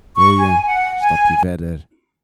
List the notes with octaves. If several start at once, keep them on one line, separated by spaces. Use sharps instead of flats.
C#6
G#5
F#5
G#5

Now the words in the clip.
Wil je een stapje verder